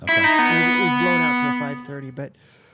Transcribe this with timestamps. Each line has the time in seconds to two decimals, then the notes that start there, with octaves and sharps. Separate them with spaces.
0.09 E4
0.24 D#4
0.39 B3